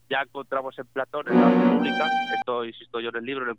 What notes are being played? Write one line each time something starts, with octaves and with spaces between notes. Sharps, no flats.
F3 F#3 A#3 B3 C#4 D4
G5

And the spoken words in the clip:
Ya encontramos en Platón, en la República, esto insisto yo en el libro, en el